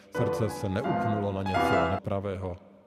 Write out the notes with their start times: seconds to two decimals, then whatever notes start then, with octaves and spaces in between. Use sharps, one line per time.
0.15 E2 D3 F3 B3 B4
0.50 G#5
0.84 G#1 G#2 F3 B3 F5
1.46 G#5
1.54 E2 C3 E3 B3 F5
1.65 F5
1.73 E5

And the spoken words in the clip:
srdce se neupnulo na něco nepravého,